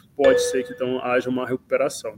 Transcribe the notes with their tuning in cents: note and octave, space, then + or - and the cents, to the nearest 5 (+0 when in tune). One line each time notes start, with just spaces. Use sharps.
B4 -15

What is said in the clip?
pode ser que, então, haja uma recuperação.